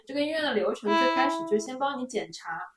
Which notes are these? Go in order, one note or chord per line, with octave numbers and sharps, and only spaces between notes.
E4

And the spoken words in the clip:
这个医院的流程最开始就先帮你检查，